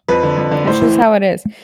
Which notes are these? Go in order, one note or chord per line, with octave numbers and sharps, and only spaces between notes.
F2 B4
D3
F2
D3
A2 C5
E3